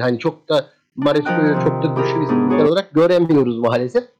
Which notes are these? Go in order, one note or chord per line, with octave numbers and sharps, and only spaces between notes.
D4
F3 F4 A#4 D#5 G5 F#6
C3 D#3
E4 G4 G#4 A#4
G#2 B3 D4 D#4 G#4
F#4 G#4 C#5 D5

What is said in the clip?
Hani çok da Maresco'yu çok da güçlü bir sprinter olarak göremiyoruz maalesef.